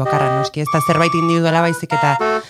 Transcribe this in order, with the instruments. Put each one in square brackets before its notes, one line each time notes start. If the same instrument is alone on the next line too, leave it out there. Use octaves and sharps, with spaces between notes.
[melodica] G4 D#5
C#6 D6
B4
F5 A#5
A3 F#4 A4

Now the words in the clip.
bakarra, noski, ez da zerbait individuala baizik, eta,